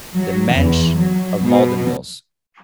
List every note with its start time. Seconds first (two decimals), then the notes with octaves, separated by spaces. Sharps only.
0.19 F#3
0.54 E2
0.99 F#3
1.45 B2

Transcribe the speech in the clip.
The Mensch of Malden Mills,